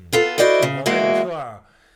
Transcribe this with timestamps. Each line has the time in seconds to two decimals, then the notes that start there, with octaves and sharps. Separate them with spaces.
0.13 B3 F4 A4
0.38 E4 F#4 C5 D5 D#5 F#5
0.62 C#3
0.86 E2 E3 G#3 A#3 F#4